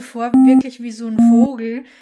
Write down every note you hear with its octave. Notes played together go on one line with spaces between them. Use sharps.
C4
A#3